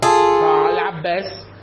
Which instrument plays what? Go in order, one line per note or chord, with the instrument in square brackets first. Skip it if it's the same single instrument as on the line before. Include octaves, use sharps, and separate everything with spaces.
[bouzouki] F4 G#4 A4